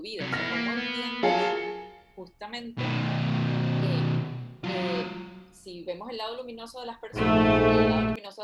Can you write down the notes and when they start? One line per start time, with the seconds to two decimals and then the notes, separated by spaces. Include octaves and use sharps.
0.20 C3 F#3
0.33 B3 E4 F6 A#6
0.50 A#3
0.77 B3
1.23 F#3 F4 G#4 A#4 A5
2.78 B2 D#3
4.64 F#3 F4
7.14 A#1 G#2 A3